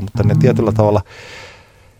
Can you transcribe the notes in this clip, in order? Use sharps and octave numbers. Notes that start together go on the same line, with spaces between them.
A#2
D#3
A2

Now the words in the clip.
mutta ne tietyllä tavalla,